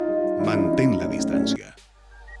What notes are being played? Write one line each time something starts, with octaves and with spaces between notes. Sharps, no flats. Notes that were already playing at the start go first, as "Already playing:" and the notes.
Already playing: D#4 F4
G3
G3
E3 D4 E4
C3 C#4 D#4
F#3
F#3
A2 C#4
A2
F#3 C#4